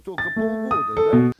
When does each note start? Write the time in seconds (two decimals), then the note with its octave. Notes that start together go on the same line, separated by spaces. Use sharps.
0.18 A6
0.36 A3
0.71 D#6
0.97 A4
1.13 B2